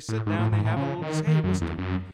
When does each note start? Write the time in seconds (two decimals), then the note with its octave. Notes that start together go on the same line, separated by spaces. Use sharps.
0.09 A2
0.26 G#2
0.39 A2
0.52 G#2
0.65 A2
0.76 C#3
1.02 D#3
1.27 D#3
1.44 F#2
1.61 E2
1.78 F#2